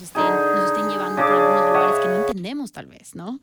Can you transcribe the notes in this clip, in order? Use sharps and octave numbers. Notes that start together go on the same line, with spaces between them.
D3 D#4 G#4
C#3 D4 G#4 D6
C#5 D#5 E5 F#5